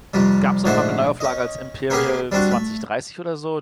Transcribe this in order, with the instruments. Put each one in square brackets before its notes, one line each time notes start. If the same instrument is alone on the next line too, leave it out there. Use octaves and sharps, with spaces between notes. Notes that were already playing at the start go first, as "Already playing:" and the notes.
[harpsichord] F2 C3 G3
A#1 G#2 D3 A3 C5 F#5
C#4 D#5
A#3 B3 C#4 G4 G#4 A#4
G3 C4 D4 F#4
A3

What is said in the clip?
Gab es irgendwann eine Neuauflage als Imperial 2030 oder so?